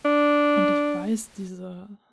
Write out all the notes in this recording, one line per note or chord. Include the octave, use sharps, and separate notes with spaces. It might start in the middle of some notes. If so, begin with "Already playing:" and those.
D4